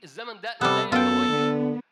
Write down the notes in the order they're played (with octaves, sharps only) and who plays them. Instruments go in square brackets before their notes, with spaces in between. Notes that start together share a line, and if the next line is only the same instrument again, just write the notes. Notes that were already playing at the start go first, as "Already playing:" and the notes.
[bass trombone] C3 [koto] G3 B3 [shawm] A4
[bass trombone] F#2 [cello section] B3 [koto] F4 G5 [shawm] A4
[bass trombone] D3 [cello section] B3